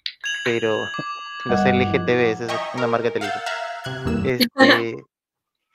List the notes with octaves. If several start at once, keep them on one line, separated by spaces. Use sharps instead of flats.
G#6 F7 F#7
D6
G1 A#4 D#5 F#5 G#6
F3 E4
D#5 E5 G5 G#5 A#5 C#6
A#4
F5 F#5 E6 G6 A6
E5 F5 A#5 E6 F#6 G#6
C3 F#6 G#6
E2 G2 A#3 E6 E7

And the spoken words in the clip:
Pero los LGTB, es una marca de televisión. Este,